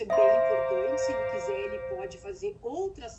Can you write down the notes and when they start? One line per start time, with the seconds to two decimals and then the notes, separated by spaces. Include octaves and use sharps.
0.10 C5 E5 F5 A#5 C6 D6